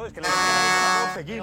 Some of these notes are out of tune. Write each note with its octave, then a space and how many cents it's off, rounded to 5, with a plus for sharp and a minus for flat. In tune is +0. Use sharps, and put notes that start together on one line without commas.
F#3 -5 D4 +0